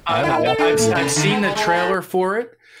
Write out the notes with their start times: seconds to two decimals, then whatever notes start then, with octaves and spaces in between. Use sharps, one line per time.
0.09 A#3
0.23 E4
0.46 A4
0.58 D4
0.77 A3
0.95 C3
1.16 D3
1.30 B3
1.44 G3
1.55 G#3
1.72 A2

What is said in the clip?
I, I, I've. I've seen the trailer for it.